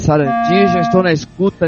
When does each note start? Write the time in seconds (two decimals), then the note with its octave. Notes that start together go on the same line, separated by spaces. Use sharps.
0.24 A#3